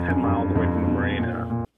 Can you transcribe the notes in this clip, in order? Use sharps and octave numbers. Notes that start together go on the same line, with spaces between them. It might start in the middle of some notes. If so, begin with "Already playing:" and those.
Already playing: F2
F#2
G2
F2
B2
A#2
A#2